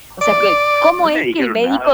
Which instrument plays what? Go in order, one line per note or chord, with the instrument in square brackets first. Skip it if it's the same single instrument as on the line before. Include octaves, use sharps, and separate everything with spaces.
[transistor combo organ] D5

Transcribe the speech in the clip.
O sea, que, ¿cómo No es que el nada, médico...